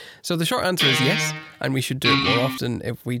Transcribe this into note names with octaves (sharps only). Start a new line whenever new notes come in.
D#3
C#3
C3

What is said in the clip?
So, the short answer is yes, and we should do it more often if we